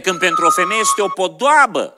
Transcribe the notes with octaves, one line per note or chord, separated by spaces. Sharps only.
E6
E6
D#6
D#6
C#6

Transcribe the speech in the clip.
când pentru o femeie este o podoabă